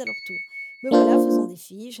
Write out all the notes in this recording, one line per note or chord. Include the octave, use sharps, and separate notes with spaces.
C#7
A#3 D4 F4 C5